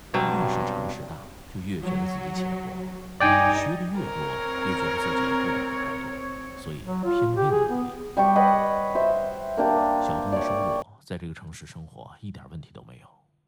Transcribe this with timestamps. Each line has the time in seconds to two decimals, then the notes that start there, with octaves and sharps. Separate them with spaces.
0.14 G2 B2 F#3 C4
1.83 F#3
3.20 G2 D#4 D5 G5 G#5
4.01 C4 A#4 C#5
6.85 F#3
7.04 F4
7.36 G4
7.51 G#4
7.70 B3
8.17 G3 G5 B5 C#6
8.36 B4 C#5 D#5 F#5
8.95 C5 E5
9.57 A#3 D4 G4
10.32 C#5 D5